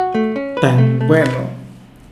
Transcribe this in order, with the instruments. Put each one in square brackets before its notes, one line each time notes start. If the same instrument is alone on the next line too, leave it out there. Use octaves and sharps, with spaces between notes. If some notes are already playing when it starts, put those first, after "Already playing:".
Already playing: [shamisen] F#4
[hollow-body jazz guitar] A3
C#4
B4
A3
A3
B4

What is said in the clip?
tan, bueno,